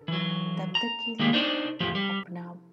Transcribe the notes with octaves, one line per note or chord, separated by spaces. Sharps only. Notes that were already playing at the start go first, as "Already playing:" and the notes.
E3 F#3
A#5
D#3 G#3 A#3 G4
D4 D#4 C5 D5
E2 A2 F3 G4
G3